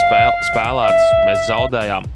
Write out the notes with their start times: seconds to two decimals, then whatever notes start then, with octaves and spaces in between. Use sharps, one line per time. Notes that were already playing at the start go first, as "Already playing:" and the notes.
Already playing: F5
0.82 E5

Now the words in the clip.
spēl, spēlēts, mēs zaudējām.